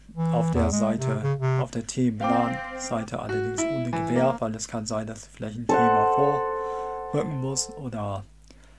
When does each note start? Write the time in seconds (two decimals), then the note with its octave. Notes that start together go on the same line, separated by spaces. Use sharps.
0.16 E3
0.54 E2
0.72 G#3
0.98 C3
1.23 C#3
1.39 C3
2.21 C4 F5 G5 D6
3.29 F#4
3.58 E4
3.93 E3
4.16 A#3
5.69 A4 C5 F#5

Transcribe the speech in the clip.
auf der Seite auf der Themenplan-Seite allerdings ohne Gewähr, weil es kann sein, dass vielleicht ein Thema vorrücken muss oder